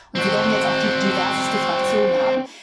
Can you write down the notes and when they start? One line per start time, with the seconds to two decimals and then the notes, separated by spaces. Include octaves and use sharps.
0.15 C4 F#4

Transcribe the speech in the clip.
Und sie werden jetzt auch die diverseste Fraktion haben.